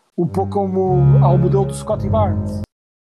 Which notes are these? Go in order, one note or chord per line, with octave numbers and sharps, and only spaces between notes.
G2
C#2 C#3
G#1 F#2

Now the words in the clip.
um pouco como ao modelo do Scotty Barnes.